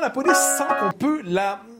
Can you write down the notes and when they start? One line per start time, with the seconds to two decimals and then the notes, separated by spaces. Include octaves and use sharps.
0.24 C#4 C#5 D#5 F#5
0.69 C#4 D#5 G#5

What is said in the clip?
la police sent qu'on peut la,